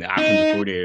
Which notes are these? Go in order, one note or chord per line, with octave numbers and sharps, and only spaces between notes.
D#4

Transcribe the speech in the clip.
the offensive coordinator